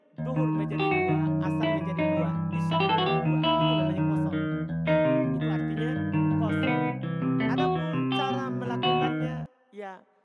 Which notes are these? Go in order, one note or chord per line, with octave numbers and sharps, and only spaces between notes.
D#2
D#3
D#2
D#3
G4
F#2 F#4
D#3
F#2
D#3
F#2 E4
E3
F#2 D#4
E3
G2
E3
G2 E4
G4
E3 A4
F#4
D#2 G4
D#3
D#2 E4
D#3
F#2
D#3
F#2
D#3
E2
E2
D#3 D#4
C3
D#2
D#3
D#2
D#3
G2
D#3
G2
D#3
C4
C2 B3
C2
E3
C3
E2 A3
E2 F#4
E3
C3
C2 G4
B2
C2
B2
D#2 F#4
D#3
D#2